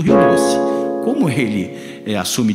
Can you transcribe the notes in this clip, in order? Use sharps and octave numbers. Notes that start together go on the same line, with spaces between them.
A3 C#4 F4 G#4 B4 C#5